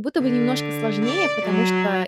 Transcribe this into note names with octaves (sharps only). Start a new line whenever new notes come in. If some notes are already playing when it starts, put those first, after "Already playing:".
D3
D5
F#3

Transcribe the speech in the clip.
будто бы немножко сложнее, потому что